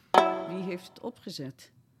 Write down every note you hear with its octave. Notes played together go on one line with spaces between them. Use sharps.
F#3 E4